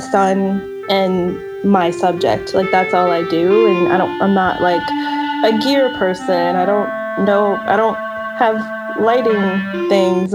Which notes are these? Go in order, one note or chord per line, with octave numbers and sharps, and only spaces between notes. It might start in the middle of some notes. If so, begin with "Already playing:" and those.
Already playing: C4
G4
A4
G4
F4
G4
G4
A4
A4
G4
F4
D4
D4
C4
A3
G3
F4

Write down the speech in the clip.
sun, and my subject. Like that's all I do, and I don't. I'm not like a gear person. I don't know. I don't have lighting things,